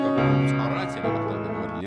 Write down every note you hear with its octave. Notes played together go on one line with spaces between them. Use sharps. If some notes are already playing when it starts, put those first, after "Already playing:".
Already playing: C#4 D#4 F#4
C#2 B2
B1 A2 E3 A3
G#3
A3